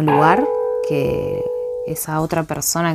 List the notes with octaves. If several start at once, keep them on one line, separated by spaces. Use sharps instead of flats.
A4 B4 C5 D5 G5 G#5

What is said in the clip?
lugar que esa otra persona